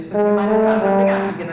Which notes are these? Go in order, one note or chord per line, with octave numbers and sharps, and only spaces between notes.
G#3
A3
G3